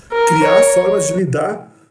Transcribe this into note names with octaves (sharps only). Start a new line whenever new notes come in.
A#4
C#5